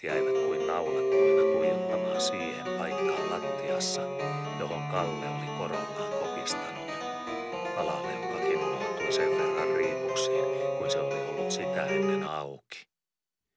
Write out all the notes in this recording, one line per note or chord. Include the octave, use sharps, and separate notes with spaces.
C3 E4
A#3
A#3
C3
A2 G4
A2
F#3
A2
B3
B3
F#3 F#4
F#3 G#4
G4
G#4
A3 D#4
C#3
F#3
C#3
D3 D#4
A3
D3
A3 E4
D3
A3
G#3 D#4
G#3
C#4
B3
E3 D4
E3
D#4
B3
A#2 E4
F3
F4
F3
A#2 F#4
F#4
A#2
F#4
G4
F3
G#4
G#3 A4
A#4
C3
A4
F3
G#4
C3 A4
C3 B4
C3 C5
C#3
C#3
C#3
C#3 B4
F#3
C#3
G3 A#4
G#4